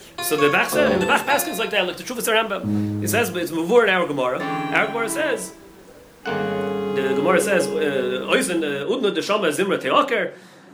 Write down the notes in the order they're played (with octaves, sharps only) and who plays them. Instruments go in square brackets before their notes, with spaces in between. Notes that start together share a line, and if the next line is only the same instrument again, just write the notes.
[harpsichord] F4
C#5
D2
G2
A5
F4
[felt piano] G#2
[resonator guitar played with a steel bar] D3 E3 G#3 [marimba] C#4 A6 [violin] G5
[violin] E4
[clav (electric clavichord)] G#1 A#3 F#5 [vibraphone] G3 A4 C6 [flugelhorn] C#4 [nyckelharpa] G#4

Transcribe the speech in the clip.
So the Bach said, and the Bach Paskins like that, like the Chuvas Rambam, he says, but it's Mavur in our Gemara. Our Gemara says, the Gemara says, Oizen, Udna de Shama Zimra Teoker,